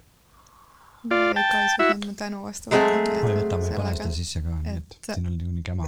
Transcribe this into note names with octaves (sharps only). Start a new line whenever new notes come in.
F4 D5
G5 A5
E4 F#4 E5
F#3 G#3 A3 C4 G#4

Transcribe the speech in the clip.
aga Veiko ei suutnud mu tänu vastu võtta. ma ei võta, ma ei pane seda sisse ka, nii et, siin oli niikuinii käma